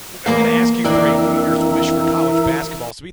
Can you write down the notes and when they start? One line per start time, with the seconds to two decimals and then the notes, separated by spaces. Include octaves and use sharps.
0.26 E2 A#3 F5
0.84 F2 E3 A#3 D4 A#4 E5